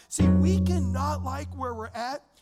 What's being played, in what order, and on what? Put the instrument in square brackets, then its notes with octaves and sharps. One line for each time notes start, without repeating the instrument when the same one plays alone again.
[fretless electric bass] F2 G#2 F#3